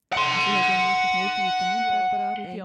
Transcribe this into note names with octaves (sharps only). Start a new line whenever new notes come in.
F#5 C6